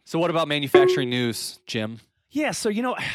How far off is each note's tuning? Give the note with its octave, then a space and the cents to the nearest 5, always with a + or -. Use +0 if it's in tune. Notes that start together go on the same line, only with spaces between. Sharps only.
F#4 -15